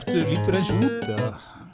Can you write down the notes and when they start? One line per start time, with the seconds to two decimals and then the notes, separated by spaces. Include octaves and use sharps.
0.07 B3
0.21 A2
0.35 G#2
0.53 G#3
0.69 A2
0.82 A#3
1.02 F#5
1.17 B2